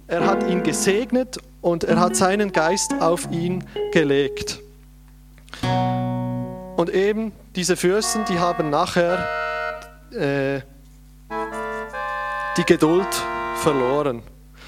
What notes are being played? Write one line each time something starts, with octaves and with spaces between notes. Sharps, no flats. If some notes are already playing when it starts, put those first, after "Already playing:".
G#3 A3 B3 F4 G4
A3
F#4
A5
C#4
C#2
G#4
B2 F#3
A#3 F#4
A#4 D#5 F5 E6 F#6
A3 E4 E5 G#5
A3 D5 F5 B5
C5 D5 G#5
F#4 A#5 D6
A#3 F4 E5 G5 A#5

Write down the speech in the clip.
Er hat ihn gesegnet und er hat seinen Geist auf ihn gelegt. Und eben diese Fürsten, die haben nachher äh, die Geduld verloren.